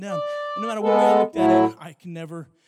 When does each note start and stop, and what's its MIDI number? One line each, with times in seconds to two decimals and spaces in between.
0.09 0.70 74
0.82 1.22 56
0.82 1.22 59
0.82 1.22 69
1.36 1.65 45
1.36 1.65 54
1.36 1.65 64